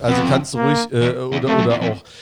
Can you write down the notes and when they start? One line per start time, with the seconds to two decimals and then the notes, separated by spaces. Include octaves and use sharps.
0.08 F2 B3
0.55 A#3
1.01 E2
1.32 E2
1.47 F2 A3
1.58 F#2
1.70 E2
1.81 F2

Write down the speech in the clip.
Also kannst du ruhig äh, oder, oder auch.